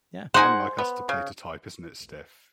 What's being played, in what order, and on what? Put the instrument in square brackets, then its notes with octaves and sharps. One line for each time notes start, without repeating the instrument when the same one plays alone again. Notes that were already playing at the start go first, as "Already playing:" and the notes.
[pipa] G#3 D#4 F#5 [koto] C5 G#5
[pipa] B3
C#3